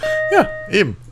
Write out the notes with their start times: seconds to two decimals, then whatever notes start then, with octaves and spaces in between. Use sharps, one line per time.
0.03 D#5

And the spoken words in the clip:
Ja, eben.